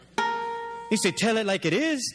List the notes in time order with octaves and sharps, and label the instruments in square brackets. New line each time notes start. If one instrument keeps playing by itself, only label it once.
[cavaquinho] A#4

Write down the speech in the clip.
They tell it like it is.